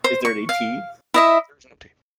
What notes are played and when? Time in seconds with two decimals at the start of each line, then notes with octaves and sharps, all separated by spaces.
0.04 C5
0.25 C#6
0.49 F5
1.14 E4 D#5 E5